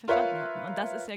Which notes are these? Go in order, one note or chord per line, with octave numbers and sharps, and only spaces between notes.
F4 A#4 B4 C#5 E5 F5